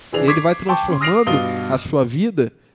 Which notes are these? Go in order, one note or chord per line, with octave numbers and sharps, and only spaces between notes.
D#1 E3 D4 G#4 F7
C#6 D6 G#6 B6 C7
G5 A5 C#6
C#4 C6
D#6 F6 A#6 C7 D7 F7
G2 B2 B3 F4 D#6 G7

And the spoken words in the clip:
e ele vai transformando a sua vida,